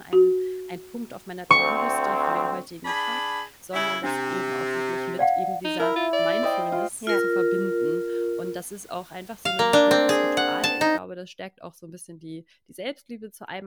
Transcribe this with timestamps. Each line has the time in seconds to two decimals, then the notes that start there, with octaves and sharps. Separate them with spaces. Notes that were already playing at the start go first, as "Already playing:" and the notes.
0.13 F#4
1.51 D2 C4 C#6
2.85 D4 G#4 B5
3.74 C#3 E4
4.04 C3 D4
5.19 D5 F5 F#5
5.65 D#4
5.80 E4 A#4
5.96 F4
6.14 D5
6.42 C5 D#5 G5
6.72 F4
7.07 F4 A#4
9.45 F5
9.59 A#3
9.73 D4
9.91 C4
10.09 G#4
10.37 F#5
10.64 A5
10.81 D#4